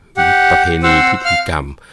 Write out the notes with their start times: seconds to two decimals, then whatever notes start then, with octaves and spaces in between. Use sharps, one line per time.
0.17 G4 F#5
0.83 C4 C5 F#5 E6
1.25 F5 F6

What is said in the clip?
วิประเพณีพิธีกรรม